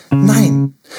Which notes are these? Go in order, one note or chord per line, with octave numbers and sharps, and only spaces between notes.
C#3